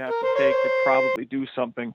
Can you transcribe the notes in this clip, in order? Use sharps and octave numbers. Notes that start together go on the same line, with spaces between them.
A#4
C5
C#5
C5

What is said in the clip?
have to take to probably do something.